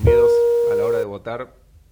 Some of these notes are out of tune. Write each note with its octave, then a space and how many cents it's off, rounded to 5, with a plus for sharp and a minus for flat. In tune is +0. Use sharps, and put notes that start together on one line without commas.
A#4 +25